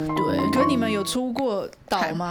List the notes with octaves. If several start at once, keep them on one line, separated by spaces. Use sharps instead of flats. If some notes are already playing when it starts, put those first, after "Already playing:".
Already playing: D#3
C6
B5
F#2
C6
C6
E3 C#6